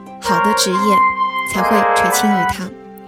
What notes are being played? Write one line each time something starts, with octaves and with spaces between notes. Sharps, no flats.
A#4 C5 C#5
C6
C6
G#3 A#3 G#4 A4 C5 D5
F#5 B5